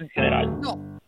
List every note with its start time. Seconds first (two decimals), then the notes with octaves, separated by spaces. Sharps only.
0.16 D#1 A3 F#4
0.52 G1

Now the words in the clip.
en general. No,